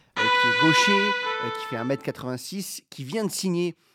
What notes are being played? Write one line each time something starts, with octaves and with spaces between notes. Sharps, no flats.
B4
A4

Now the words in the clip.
euh, qui gaucher, euh, qui fait 1m86, qui vient de signer